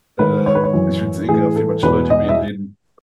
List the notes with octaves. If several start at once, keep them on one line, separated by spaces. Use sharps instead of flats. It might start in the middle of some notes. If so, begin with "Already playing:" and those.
G#2 D#3 B4
C#5
B4
C#5
F#2 E3
A2 E3 G#4
A4
E2 B2 B4
D#5
E5